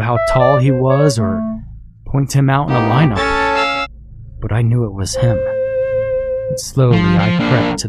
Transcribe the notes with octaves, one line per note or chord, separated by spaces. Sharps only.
E5
D5
C5
C#5
A3
A2 A#3 B3 D#4 G4
C#4 A4 C#5 A5 A6
F5 E6
C5
F3
F3
A#3 D4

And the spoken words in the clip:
how tall he was or point him out in a lineup, but I knew it was him. And slowly I crept to